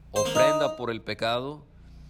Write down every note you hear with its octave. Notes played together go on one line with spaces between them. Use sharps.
C5
A#3
D#4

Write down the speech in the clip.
ofrenda por el pecado